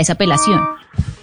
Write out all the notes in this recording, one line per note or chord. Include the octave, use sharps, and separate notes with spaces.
D#4 D6